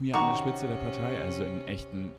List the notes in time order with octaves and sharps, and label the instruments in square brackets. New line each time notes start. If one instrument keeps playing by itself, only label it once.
[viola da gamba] C3 C#4 [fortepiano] D#3 C#6 [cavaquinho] F#4 [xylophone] A#5 D6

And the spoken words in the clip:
mir an der Spitze der Partei, also einen echten